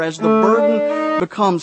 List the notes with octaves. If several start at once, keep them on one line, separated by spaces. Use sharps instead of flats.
A3
D4
D#4